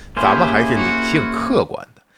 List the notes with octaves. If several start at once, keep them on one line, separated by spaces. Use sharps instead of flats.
A#3 C#4 E4 G4 G#4 C5
F#4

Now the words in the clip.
咱们还是理性客观的